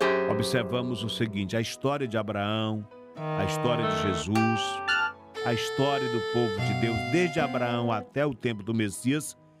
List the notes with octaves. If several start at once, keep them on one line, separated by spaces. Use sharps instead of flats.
F#2 G4 G#4 C5
D#3
A3
G4
A5 F6 F#6
A4
B2 F5 F#5
B3 C4